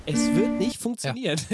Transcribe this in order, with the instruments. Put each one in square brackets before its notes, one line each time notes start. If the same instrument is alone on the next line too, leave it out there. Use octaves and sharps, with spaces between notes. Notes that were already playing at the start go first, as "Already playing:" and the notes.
[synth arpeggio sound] A#3 [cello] D4